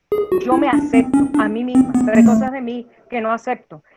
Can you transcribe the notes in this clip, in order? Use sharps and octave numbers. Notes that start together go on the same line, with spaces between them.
G#4
F#4
E4
D4
C4
C#4
D4
C4
B3
A#3
A3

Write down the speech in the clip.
yo me acepto a mí misma, pero hay cosas de mí que no acepto.